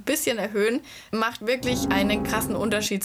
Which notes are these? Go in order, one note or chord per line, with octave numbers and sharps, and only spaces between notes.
G1 D2 C#3 C4 C#4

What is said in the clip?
bisschen erhöhen, macht wirklich einen krassen Unterschied.